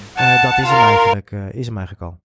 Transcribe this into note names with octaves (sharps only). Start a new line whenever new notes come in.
F#5 A5
F4 A#4